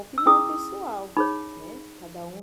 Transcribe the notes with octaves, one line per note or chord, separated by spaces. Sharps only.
E6
C#4 E4 G#4 D#6
D#4 G#4 C#5 B5